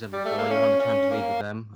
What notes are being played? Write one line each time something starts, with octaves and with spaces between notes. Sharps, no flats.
G3
A3
A#3
C#4
C#4
A#3